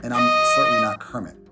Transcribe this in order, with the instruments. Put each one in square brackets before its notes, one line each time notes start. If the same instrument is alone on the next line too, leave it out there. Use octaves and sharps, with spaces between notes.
[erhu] D#5